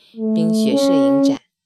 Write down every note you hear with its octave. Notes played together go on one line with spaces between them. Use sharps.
A3
C#4